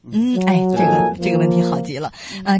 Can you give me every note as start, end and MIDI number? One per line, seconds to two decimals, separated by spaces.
0.35 0.75 54
0.76 1.07 53
0.76 1.07 54
0.76 1.07 58
0.76 1.07 63
0.76 1.07 69
0.76 1.07 80
1.20 1.86 53
1.20 1.86 58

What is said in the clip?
嗯，哎，这个对对对这个问题好极了嗯啊！